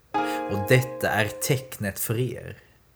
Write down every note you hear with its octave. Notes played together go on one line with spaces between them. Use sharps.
A#3 D#4 G#4 C5 G#5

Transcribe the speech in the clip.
Och detta är tecknet för er.